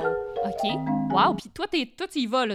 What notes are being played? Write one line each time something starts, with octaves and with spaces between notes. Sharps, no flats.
G#4 A#4 B4 F#5 A5 F6
A#4 C#5 F5 F#5
D#5 E5 G5
D#3 C4
G#3 C4 D4 F5
F#3 G#4 G#5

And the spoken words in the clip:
Wow! OK. Wow. Puis toi, t'es, toi, tu y vas, là.